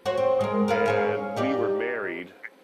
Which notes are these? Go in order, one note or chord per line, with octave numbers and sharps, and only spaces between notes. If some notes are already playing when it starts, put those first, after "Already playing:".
F#4 C5 C#5
C4
G#3 A#4
A#4 B4 F5
C#4 G#4 F5
D#4 G4 D5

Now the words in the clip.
And we were married.